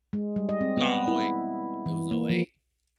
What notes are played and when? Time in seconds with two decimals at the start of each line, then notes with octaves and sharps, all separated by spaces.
0.13 G#3
0.36 G3
0.49 D#5
0.61 C4
0.77 B3
1.08 E4
1.86 E3
2.11 A#3
2.30 F3